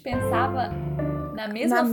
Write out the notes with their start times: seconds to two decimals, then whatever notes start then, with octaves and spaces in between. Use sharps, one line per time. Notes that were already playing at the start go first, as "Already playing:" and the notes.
0.12 A1 G2 G3 C4 C5
0.22 A4
0.31 F4
0.70 D2 D3 F3
0.99 D4